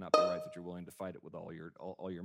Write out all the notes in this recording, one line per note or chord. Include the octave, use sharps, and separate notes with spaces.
D#5